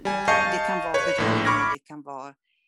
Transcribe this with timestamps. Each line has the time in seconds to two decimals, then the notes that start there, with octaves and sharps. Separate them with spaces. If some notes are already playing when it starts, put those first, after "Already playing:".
0.05 G3 G#5
0.28 D#5 F5 A5 C#6 G6 C7
0.94 B4 C#5
1.18 A#1 A2
1.45 B5 C#6 D6 F6 G#6 A#6